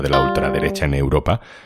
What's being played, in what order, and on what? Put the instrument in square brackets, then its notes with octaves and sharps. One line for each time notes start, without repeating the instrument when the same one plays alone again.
[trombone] G3 [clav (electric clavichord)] F4